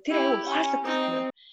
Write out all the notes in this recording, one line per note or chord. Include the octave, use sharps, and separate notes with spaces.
E4 G4
C#4
C4 D#4